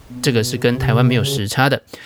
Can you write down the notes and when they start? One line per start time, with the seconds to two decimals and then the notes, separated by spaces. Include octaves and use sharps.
0.09 B2
0.25 B2
0.74 C3
1.21 C#3